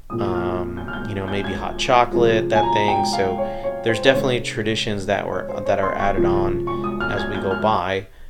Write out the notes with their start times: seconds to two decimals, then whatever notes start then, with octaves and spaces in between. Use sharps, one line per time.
0.10 A#2 F3 G#3 D#6
0.35 F6
0.77 G6
0.88 F6
0.93 G6
1.28 G6
1.44 G#6
2.12 C3 F3 G#3
2.55 G#5
2.63 A#5
2.88 G5
3.13 F5
3.38 C#5
3.64 C#5
3.89 C5
4.05 C5
4.14 C3 D#3 G#3 C#5
5.15 D#5
5.32 C#5
5.49 C5
5.66 C#5
5.83 C6
5.99 C#6
6.16 C3 F3 G#3
6.67 C#6
6.84 D#6
7.00 F6
7.17 G#6
7.35 G6
7.51 F6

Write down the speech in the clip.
Um, you know, maybe hot chocolate, that thing. So there's definitely traditions that were that are added on as we go by.